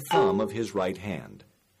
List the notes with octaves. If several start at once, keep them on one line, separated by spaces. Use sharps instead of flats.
G4 G#5 A5